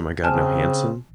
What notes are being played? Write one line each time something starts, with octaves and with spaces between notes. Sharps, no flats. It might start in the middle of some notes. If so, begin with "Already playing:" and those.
C#3 C4 G#5 A5 F6